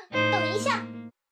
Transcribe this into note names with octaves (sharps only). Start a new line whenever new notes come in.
A2 D#4 C5
A#3